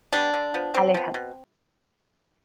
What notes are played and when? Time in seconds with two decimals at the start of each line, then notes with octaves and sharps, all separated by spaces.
0.13 G3 B3 D4
0.34 D3
0.54 F3 B3
0.74 D3 C4
0.94 F3 B3
1.14 B2